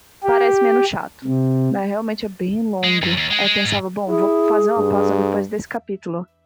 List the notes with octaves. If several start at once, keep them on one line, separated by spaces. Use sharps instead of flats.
G4
C3
G#3
F#2
D#2
G#3
G#3
G#2
E4 G#4
G2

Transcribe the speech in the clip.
Parece menos chato. Mas realmente é bem longo. Aí eu pensava, bom, vou fazer uma pausa depois desse capítulo.